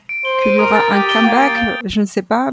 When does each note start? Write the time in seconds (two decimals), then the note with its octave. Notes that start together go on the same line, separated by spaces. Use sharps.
0.09 D7
0.25 C5 G7
0.42 D#7
0.59 A#4 D#6
0.75 A6
0.91 G4 G6
1.09 G7
1.24 A#3 G6
1.42 D7
1.58 G7